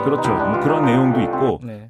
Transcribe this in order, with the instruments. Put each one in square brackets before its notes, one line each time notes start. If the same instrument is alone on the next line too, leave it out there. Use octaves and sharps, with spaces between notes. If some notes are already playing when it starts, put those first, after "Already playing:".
Already playing: [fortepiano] D#3 B3 [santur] G3 C4
[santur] D#4
[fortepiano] C#2 [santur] E4
[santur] D4
[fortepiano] E3 [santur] F4
[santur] D#4
[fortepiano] C3 [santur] D4
[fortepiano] A3
[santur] C4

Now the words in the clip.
그렇죠. 뭐 그런 내용도 있고 네.